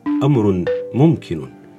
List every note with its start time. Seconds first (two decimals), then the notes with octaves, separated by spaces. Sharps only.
0.06 D4
0.67 B4